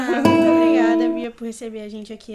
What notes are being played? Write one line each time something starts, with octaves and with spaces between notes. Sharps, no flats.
E4